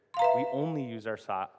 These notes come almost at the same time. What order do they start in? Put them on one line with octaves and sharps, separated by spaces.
C6 F5 A#5 B4 E5